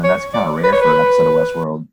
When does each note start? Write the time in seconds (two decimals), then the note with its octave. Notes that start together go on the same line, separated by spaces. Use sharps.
0.03 C#5
0.34 D5
0.64 B4
0.72 C#5
0.82 B4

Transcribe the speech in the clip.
and that's kind of rare for an episode of Westworld.